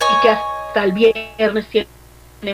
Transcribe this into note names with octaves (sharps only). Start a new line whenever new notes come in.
C#5 D#5 G#5 C#6